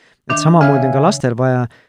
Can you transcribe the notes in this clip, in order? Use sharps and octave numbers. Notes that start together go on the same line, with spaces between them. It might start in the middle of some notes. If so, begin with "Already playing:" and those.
D#3 D4 E5
C#3 E5 F5 G#5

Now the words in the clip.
et samamoodi on ka lastel vaja